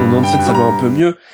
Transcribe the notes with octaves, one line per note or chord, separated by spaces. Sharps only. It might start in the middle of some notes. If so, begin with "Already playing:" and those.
Already playing: G2 C#3
G5
G2
A#5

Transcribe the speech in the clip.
97, ça va un peu mieux.